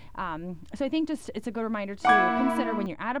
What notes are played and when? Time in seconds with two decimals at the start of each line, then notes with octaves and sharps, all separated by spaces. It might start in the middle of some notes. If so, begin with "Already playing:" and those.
2.05 A#3 E4 F#5 D6 G#6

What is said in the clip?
Um, so I think just it's a good reminder to consider when you're at a